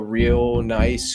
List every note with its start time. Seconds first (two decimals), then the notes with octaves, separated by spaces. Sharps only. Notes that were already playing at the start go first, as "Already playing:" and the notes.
0.19 C4
0.29 A#3
0.55 C4
0.79 C4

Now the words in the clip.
real nice